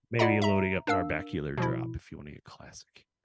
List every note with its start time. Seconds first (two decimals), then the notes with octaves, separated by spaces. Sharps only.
0.19 E4 F4 D5 D#5 F#5 A#5
0.42 E5 A#5
0.87 D4 A#4 F5 E6
1.57 B2 F3 E4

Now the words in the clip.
maybe loading up Narbacular Drop if you want to get classic.